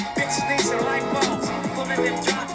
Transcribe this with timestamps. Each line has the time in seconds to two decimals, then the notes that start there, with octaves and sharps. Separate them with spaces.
0.27 G#5
0.64 B3 F4 G#4 A#4 C5 E5
1.98 D4 E4 G#4 B4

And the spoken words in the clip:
Bitches need some lipos. Pulling them drop